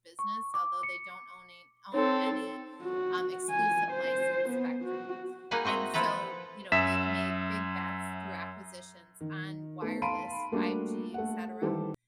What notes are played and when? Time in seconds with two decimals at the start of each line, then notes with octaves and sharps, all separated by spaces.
0.19 C#6
0.54 D6
0.83 C#7
1.94 C4 D#4 A4 C#5
2.84 F#4
3.50 G#5
3.91 C5
4.49 B3
4.85 F#4
5.51 A#3 D#4 G#4 B4 F#5 G#5
5.65 C4 F#4 D#5 E5 A#5
5.94 F3 E4 A4 B4 A#5
6.72 F#2 E5 B6 E7
9.20 D#3
9.82 A3 B3 D#4
10.02 F5 A5 B5 C6 D7 D#7
10.52 G3 A3 A#3 D4 F#4 G4
11.14 A3 F#5
11.61 D#3 E3 G3 G4 A4 C5